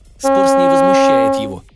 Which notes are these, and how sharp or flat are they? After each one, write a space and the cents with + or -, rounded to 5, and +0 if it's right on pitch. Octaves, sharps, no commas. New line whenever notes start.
C#4 -35